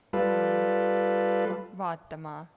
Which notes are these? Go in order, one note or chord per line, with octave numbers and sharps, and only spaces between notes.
G3 F4 A4 B4